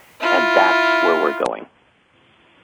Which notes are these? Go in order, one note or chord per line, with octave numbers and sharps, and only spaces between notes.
E4 F4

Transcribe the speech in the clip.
And that's where we're going.